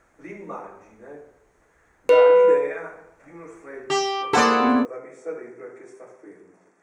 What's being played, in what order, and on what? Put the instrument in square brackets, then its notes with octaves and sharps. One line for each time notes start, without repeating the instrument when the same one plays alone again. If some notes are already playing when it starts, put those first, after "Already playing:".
[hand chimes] B4
[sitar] G4
[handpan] A#3 G#4 [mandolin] E4 C5 F#5 [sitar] A4 D5
[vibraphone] B3 C4